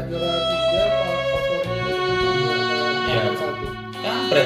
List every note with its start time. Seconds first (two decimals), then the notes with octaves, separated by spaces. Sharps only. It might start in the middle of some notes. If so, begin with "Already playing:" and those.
0.15 E5
0.91 C#5
1.68 F#4
3.96 F#4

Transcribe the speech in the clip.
juara tiga apa favorit gitu? Juara apa Iya. satu? kampret